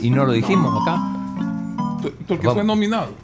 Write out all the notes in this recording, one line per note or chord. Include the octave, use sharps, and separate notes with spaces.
G3 B3 D4
F3 A#3 C#4 C#6
C6
A#5
B5
G3 C4
F3 A3 C#4
D#3 G3 A#3 B5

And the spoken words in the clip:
y no lo dijimos acá. porque fue nominado.